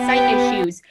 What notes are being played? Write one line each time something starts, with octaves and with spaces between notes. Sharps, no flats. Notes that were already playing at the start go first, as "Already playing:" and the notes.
Already playing: B3 G4
G5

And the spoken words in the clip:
psych issues.